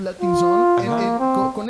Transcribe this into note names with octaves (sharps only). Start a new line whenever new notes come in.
F4
A#3
C4